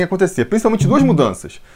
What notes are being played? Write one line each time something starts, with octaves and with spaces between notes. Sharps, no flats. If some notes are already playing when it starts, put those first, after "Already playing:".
C#3
G#3
E3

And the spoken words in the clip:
que acontecer, principalmente duas mudanças.